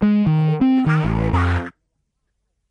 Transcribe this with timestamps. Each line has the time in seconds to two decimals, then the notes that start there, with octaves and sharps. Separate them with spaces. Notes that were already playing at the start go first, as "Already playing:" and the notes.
0.02 G#3
0.26 D#3
0.61 C4
0.86 D#3
1.04 A1
1.33 F2